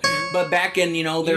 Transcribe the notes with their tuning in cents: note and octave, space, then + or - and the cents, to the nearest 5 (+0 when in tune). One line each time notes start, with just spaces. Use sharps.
C#5 -5